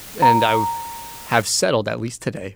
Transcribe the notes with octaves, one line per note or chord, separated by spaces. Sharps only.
A#5